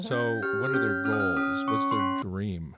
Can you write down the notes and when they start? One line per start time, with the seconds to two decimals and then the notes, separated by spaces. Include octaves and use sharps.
0.11 C#4 G6
0.43 G4 F6
0.64 F6
0.74 C#4 G6
1.05 C#4 F6
1.13 D#6
1.20 F6
1.37 C#4 D#6
1.68 C#4 C#6
1.91 C6
1.99 C#4